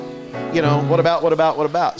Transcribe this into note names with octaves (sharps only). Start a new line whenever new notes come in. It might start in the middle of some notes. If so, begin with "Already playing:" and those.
Already playing: C#3 E3 B3 F#4
B2 A3 C#4 F#4
C#3